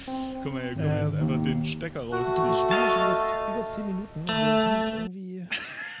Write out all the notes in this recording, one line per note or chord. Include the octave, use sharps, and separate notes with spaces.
C4
G#1
D#2
A3 F#4
D#5 F5 A5
A3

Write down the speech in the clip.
Können wir, können wir jetzt Ähm, einfach den Stecker Du, wir rausziehen. spielen hier schon wieder über zehn Minuten und wir haben irgendwie